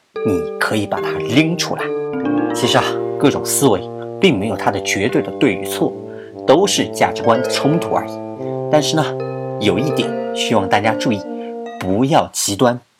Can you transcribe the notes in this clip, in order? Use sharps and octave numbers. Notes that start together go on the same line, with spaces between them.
G3 A4
D#3 G4
D3 A4
C4
A#2 D4
D#4
F4
G4
G2
G2 G4
A2
G2
A2
D5
C5
A#4
A4
C3
A#4
A4
A#4
A#3 C5
D4 C5
A#3
F5